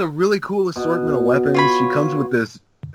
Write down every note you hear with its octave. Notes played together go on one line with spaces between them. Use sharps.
B2
F4 C#5 B5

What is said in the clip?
a really cool assortment of weapons. She comes with this.